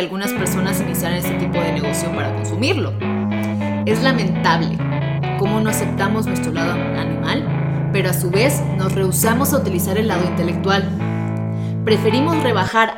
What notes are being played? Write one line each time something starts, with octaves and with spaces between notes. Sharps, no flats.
B3
E2 C#3 F#3 A3
C#4
B3
E2 C#3 F#3 C#4
D4
E4
G#2 G#3
G#2 G#3 F#4
E4
D4
E2 C#3 E3 A3 E4
B3
E2 C#3 C#4
D4
E4
F#4
E4
E2 B2 A3 D4
A3
B3
E2 B2 A3 C#4
B3
C#4
E2 C#3 E3
E2 C#3 D4
F#2 E3 G#3
F#2 E3 G#3 E4
A2 E3 A3
A2 E3 A3
A4
A4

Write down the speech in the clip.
algunas personas iniciaran este tipo de negocio para consumirlo. Es lamentable cómo no aceptamos nuestro lado animal, pero a su vez nos rehusamos a utilizar el lado intelectual. Preferimos rebajar